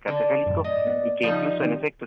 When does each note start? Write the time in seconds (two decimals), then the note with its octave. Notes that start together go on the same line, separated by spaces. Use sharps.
0.08 D3 D5 A#6
0.46 F#2 A2
0.64 D5 D#5
0.85 A#3 B3
1.23 F3 G3 D#4
1.60 C3 D#3 G4